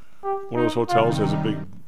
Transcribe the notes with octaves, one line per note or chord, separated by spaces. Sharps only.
G4
D#4
C3 D#3 G3 D#4 F4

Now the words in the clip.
one of those hotels has a big